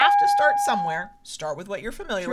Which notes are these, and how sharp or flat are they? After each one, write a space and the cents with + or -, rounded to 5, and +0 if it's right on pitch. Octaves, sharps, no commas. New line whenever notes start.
G#5 -35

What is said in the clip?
Have to start somewhere start with what you're familiar Sure.